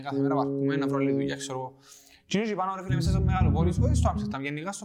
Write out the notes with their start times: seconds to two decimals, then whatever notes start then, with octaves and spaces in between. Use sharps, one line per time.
0.12 C#3
2.89 C3 E3
3.05 F1 B1 E2
3.39 C2 F#2 E3 A3
3.57 E2 D#3 F#3
3.77 D#2 A2 B3
4.16 G#3